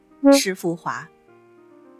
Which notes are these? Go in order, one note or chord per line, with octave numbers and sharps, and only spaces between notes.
C#4